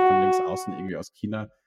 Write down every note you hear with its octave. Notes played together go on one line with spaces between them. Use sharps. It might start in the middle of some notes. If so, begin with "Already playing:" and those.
Already playing: F#4